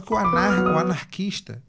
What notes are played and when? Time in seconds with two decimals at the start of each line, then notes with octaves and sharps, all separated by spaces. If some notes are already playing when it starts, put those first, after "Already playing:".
0.12 B5
0.25 D6
0.33 B3 D#6
0.50 F6
0.58 F#3
0.66 D#6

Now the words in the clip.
que o, anar, o anarquista,